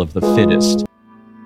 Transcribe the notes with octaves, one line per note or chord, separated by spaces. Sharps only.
G#3 F4 G#4 B4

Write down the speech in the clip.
of the fittest.